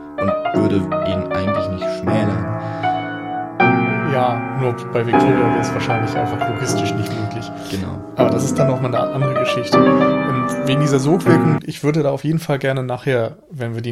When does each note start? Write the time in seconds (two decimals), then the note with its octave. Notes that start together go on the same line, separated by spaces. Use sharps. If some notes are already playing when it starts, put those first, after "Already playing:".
Already playing: D2
0.18 D5
0.28 D#5
0.45 F5
0.54 F#2 D#3 F#3 E5
0.92 D#5
1.02 E5
1.11 D#5
1.31 D5
1.47 D5
1.56 D#5
1.81 E5
2.07 A#1 A2 E3
2.83 F#5
3.60 C2 A#2 F#3 G5
5.13 E1 D2 D3 G3 C4 G#5
5.90 G5
6.15 F#5
6.41 F5
6.66 A#1 G#2 E3 G3
8.19 G2 D#3 F#3 A3 C4 E5
8.58 E5
8.96 D#5
9.21 D5
9.36 D#5
9.47 D5
9.72 E2 C3 D#3 G3 C4 D5
9.86 C#5
10.01 D5
11.25 C2 A#2 F#3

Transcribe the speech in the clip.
und würde ihn eigentlich nicht schmälern. Ja, nur bei Victoria wäre es wahrscheinlich einfach logistisch nicht möglich. Genau. Aber das ist dann nochmal eine andere Geschichte. Ähm, wegen dieser Sogwirkung, ich würde da auf jeden Fall gerne nachher, wenn wir die